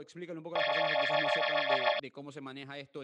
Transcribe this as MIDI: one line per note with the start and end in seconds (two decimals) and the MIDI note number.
0.55 1.99 74
0.55 1.99 75
0.55 1.99 77
0.55 1.99 80
0.55 1.99 81
0.55 1.99 85